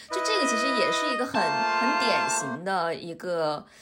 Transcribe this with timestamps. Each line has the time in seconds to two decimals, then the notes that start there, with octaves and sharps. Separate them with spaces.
0.11 E4 B4 D#5
1.35 A3 A#3 F4 C5 A5